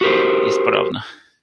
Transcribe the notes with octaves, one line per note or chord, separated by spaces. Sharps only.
F#4 G4 A#4 C5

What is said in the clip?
и исправно.